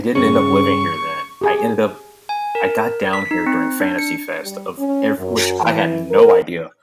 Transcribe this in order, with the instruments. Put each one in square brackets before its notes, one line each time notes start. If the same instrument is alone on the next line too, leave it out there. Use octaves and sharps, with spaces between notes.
[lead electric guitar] G2 C#4 [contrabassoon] C#3 [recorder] C#6
[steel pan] G4 G#4 G#5
[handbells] G#5
A#4
B6
D#4
C4
D4
C#7
[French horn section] G3
C#4
F#2
E3
A#4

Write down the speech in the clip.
didn't end up living here then. I ended up I got down here during Fantasy Fest of every, which I had no idea